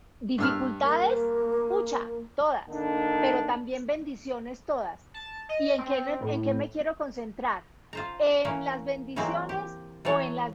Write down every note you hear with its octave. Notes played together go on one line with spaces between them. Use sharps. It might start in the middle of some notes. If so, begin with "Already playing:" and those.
G2 E6 F6
A#3
D3 A#3 D4 D#4
A5
D#5
C4
A2
F4 C5 A#5
E3 A#3 C#4
E3 F#3 G#3 A#3 C4
G4
E3 F#3 A4 C#5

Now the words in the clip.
dificultades, pucha, todas, pero también bendiciones todas. ¿Y en qué, en qué me quiero concentrar? ¿En las bendiciones o en las